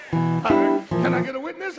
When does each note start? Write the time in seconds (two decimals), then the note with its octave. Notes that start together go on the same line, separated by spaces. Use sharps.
0.13 B2 E3
0.50 G3 B3 D4 E4
0.91 A#2 E3 F3